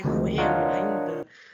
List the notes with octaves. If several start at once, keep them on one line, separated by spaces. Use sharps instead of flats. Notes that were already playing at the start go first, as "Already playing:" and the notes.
D2 C3 D#3 F3 G#3
D4 F4 A#4 C#5 D#5 F#5